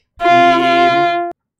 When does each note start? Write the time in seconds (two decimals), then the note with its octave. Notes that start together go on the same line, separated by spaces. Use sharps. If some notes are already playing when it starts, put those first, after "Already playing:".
0.22 F4
0.63 F4